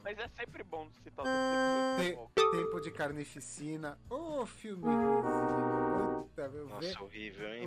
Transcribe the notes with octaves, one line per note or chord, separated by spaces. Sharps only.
C4 G6
G4 A4 D6 D#6
A#3 G#4
B2 C4 D#4 F#4 G4 A#4